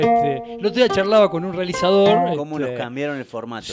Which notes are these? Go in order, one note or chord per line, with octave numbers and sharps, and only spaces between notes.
A#3
G4
C5
F3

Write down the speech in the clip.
Este. El otro día charlaba con un realizador. ¿Cómo este, nos cambiaron el formato?